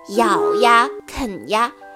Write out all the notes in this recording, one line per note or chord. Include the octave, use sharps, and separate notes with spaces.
F4
E4
G#4